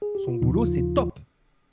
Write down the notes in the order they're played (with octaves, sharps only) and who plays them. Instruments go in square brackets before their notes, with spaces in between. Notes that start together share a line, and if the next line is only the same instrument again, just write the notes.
[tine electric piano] G#4
G4
F4
D#2 C#3 F3 D#4
F4
F4